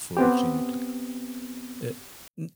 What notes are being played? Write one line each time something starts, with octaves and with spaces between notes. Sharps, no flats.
B3 C4 G4